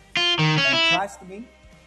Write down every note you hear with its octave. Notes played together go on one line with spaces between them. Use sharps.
F4
D#3
C#4
E4